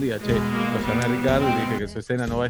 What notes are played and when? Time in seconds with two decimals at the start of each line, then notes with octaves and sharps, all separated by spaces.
0.23 B2 G#3
0.52 A#3
0.82 A#2 G3 B3
1.40 B2 G#3 C4